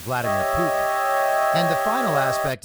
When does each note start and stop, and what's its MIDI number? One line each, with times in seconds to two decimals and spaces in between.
0.23 2.47 67
0.23 2.47 73
0.23 2.47 75
0.23 2.47 76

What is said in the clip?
Vladimir Putin. And the final aspect